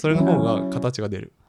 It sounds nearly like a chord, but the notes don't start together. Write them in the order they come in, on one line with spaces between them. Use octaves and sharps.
E4 F#3 C#4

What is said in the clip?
それの方うん。が形が出る、